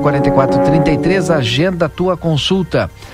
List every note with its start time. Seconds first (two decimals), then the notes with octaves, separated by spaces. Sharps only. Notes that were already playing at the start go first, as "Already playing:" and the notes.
Already playing: D3 C#4
0.21 F#3
0.49 F#3 C#4
0.77 D3
1.04 F#3